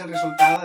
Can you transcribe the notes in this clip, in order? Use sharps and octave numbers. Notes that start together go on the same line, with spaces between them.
F5
G5